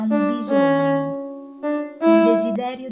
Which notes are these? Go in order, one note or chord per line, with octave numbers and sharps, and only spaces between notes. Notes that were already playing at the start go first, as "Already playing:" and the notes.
D4
C#4
D4
E4